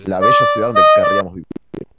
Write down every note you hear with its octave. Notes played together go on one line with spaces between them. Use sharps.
D5
D#5
D5